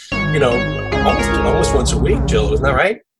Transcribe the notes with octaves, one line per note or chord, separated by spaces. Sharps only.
G#1 C#5
G#1 C#5
C#2 G#4
C#5
A#4
C#2
A#1
A#1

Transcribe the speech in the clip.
you know, almost almost once a week. Jill, isn't that right?